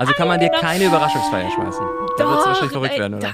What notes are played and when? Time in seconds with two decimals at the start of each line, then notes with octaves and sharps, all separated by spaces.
0.20 D5 F#5
0.42 E5
0.83 D4 G5 A#5
1.43 E4 F4 A5
1.66 B4 C#6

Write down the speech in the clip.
Also kann man dir genau, keine Überraschungsfeier schmeißen. Da wird es wahrscheinlich verrückt werden, oder?